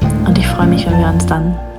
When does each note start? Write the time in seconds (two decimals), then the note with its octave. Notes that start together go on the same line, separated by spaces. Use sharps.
0.01 D2 A2 D3 G#3
0.35 B1
0.61 F#1 A2 G#3 C#4
0.89 F2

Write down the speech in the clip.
Und ich freue mich, wenn wir uns dann